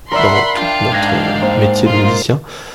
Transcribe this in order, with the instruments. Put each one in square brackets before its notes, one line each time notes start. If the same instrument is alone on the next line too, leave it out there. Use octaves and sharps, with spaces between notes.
[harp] A#4 D5 E5 [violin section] F#5 B5 C6
[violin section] D4 F5 G5 [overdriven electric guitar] F4
[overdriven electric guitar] G#2 [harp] G#6 A#6 D#7
[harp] A#3 C5
[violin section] F4 A#4